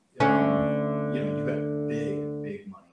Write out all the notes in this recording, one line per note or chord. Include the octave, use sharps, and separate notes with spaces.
D2 D3 C#4